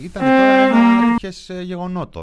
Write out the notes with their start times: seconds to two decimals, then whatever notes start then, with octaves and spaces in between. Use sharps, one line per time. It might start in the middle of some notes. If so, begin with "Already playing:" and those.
0.22 C4
0.73 A#3